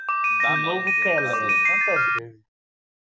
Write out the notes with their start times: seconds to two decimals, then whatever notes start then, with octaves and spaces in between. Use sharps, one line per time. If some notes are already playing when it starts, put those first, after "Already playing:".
Already playing: G6
0.09 D6
0.24 D#7
0.40 A#6
0.56 G6
0.71 D6
0.87 D#7
1.02 A#6
1.18 G6
1.33 D6
1.49 D#7
1.65 C7
1.81 A6
1.96 F6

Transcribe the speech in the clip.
dá o novo merda, dá Pelé. merda. Quantas vezes?